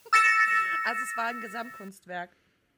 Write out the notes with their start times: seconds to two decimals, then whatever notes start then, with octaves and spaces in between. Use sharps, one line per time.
0.13 E6 A6 A#6 C#7 E7